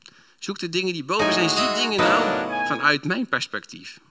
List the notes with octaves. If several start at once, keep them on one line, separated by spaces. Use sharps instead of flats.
A2 G#3 D#4 F#4 G#5
G#4 D#5 E5
A2 C#3 F#3 B3 D4 D#4 A4 A#4
G#5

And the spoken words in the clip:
zoek de dingen die boven zijn. Zie dingen nou vanuit mijn perspectief.